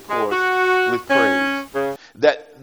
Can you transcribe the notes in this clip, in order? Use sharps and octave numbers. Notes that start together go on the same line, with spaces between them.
G#3
F#4
C#4
C#3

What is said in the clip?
courts with praise that,